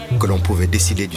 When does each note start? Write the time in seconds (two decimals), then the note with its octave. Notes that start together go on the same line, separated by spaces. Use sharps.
0.11 B2
0.18 G#2
0.26 G2
0.34 F2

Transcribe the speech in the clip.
que l'on pouvait décider du